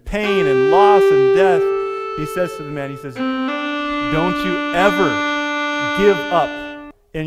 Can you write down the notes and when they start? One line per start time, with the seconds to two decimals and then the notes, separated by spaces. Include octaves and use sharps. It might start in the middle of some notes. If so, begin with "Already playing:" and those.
0.23 G4
1.54 A4
3.15 C4
3.48 D4
4.78 D4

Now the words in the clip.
pain and loss and death, he says to the man, he says, Don't you ever give up in